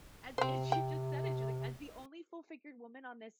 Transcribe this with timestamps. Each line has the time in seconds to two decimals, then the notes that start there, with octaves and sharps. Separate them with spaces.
0.38 C3 C4 C5
0.72 G5